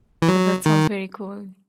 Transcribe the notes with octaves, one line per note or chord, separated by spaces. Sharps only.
E3
F#3
D#3